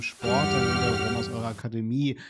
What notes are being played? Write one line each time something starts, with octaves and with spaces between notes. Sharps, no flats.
E2 G2 E3 G4 F#5 F6